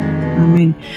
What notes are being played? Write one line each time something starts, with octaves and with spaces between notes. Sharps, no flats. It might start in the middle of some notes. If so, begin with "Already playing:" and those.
Already playing: F2 D#3 G#3
B2